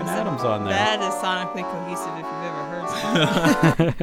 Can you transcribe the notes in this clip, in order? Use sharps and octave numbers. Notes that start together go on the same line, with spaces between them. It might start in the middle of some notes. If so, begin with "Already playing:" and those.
Already playing: A3 C4 E4
G#4
G#3 B3 E4 G4
G4
F#4 G#4
F#3 A#3 D4 G4
F#4
G4
F#3 A3 C#4 E4 F#4
G4
F#4 G#4
A3 C#4 E4 F#4
A3 D4 F#4 G4
F#4 G#4
G#4 A#4
B3 D4 F4 A4 B4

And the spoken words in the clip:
and Adams on there. That is sonically cohesive if you've ever heard